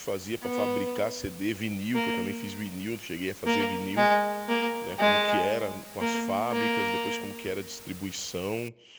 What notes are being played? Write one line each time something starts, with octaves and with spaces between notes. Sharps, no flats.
B3
A#3
A#3
G#3
A#3
G#3
A#3
A#3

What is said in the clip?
fazia para fabricar CD, vinil, que eu também fiz vinil, cheguei a fazer vinil, né, como que era com as fábricas, depois como que era a distribuição.